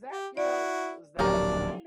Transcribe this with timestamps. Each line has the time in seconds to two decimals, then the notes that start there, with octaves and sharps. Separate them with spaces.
0.12 G4
0.37 E4 F#4 D5
1.19 D1 A#1 F#3 C#4 D4 G4 A#4 D5